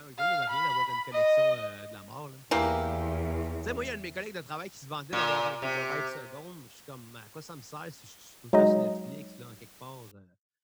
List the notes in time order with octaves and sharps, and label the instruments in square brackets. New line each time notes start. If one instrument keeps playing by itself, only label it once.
[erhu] F5
B5
D#5
[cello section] E2 [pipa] E3 A#3 G4
[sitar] A#2
C3
[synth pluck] F#3 G#3 D#4 D#5